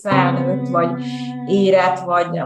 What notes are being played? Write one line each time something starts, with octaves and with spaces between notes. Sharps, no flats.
C#3 B3 C4 C6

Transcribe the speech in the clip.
felnőtt, vagy érett, vagy,